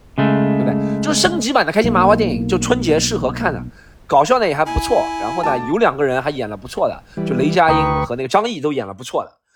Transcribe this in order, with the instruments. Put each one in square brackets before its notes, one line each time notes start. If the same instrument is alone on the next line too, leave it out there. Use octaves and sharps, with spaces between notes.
[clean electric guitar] C#3 G#3 A3
[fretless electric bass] B1 A#3
[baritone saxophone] E4 [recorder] G#5
[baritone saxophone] D2 [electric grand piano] A5 D6
[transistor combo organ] E3 G3
[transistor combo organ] D2 B4 C#6 [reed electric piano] G5 A#5 D#6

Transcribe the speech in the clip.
对不对？就是升级版的开心麻花电影，就春节适合看的，搞笑呢也还不错。然后呢，有两个人还演了不错的，就雷佳音和那个张译都演了不错的。